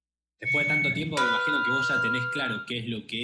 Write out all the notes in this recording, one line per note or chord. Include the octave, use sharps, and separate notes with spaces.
C#7
B4 F6